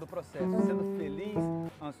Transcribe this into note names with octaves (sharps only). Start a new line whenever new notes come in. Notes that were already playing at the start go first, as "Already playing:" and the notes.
F#3
A3
G3
E3